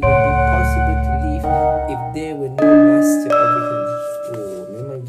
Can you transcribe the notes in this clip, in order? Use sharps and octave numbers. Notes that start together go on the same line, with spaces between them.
C#2 A2 C#5 F#5 C6 D7
C#2 D#3 F#5
D4 D#5
D5 E6